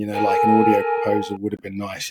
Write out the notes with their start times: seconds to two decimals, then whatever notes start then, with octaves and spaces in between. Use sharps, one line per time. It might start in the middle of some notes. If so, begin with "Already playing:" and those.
0.14 A4 A#4 G#5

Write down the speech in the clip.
You know, like an audio proposal would have been nice.